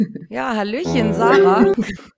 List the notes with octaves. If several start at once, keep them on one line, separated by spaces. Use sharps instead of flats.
E2
F#3 G4
G4